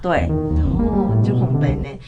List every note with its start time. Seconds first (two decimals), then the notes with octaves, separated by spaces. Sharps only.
0.16 E2
0.29 D#3
0.50 D#2
0.65 G1
0.79 A#3
0.93 G3
1.09 A2
1.23 B2
1.43 C3
1.55 D3
1.68 C2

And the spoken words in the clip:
对，嗯、哦，就方便呢。